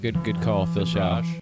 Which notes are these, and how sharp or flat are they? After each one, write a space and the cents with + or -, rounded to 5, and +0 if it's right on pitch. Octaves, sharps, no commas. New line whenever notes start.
E3 +35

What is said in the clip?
Good, and, good uh, call, Phil Shao. Raj.